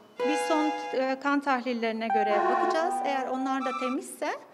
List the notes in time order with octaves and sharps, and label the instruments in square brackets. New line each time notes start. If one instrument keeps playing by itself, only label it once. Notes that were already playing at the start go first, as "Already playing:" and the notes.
[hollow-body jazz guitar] B4 [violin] F5 G#5
[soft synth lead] G5
[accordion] A3 F4 F#4
B3
D6 E6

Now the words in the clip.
Bir son e, kan tahlillerine göre bakacağız. Eğer onlar da temizse